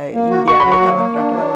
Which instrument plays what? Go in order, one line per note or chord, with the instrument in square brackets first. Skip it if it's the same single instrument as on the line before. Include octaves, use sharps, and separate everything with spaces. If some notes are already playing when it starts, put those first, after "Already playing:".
[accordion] A#3
F#4
[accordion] F#4 [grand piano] C#6
[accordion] F#3 [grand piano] B5
[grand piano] C#6
[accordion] A#3
A#3
D4
F#3